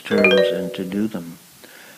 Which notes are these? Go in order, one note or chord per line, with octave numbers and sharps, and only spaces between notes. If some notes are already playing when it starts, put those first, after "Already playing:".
A#4
D#5
F#4
B4
D5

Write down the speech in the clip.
terms and to do them.